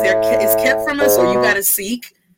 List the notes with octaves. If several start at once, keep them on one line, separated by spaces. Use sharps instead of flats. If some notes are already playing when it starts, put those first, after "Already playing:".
Already playing: A2
G#2
B2
B2